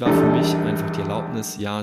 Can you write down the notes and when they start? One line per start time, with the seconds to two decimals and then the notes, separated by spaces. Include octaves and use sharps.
0.06 A#1 E2 G3 D#4 A4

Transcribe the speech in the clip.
war für mich einfach die Erlaubnis, ja,